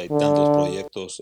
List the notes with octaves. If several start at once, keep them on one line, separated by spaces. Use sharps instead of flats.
D3